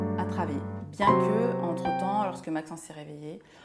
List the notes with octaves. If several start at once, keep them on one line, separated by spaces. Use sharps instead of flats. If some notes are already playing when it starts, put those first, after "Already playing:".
Already playing: G2 F#3 A3 D4
B5
C3 F#3 C4 C6
G5